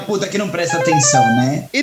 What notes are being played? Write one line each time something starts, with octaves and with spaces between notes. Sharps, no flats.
G#5
C5
G#5
D5
G5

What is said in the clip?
puta que não presta atenção, né? E